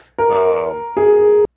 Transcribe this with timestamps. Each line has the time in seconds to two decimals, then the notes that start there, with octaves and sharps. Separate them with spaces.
0.18 A#4
0.97 G#4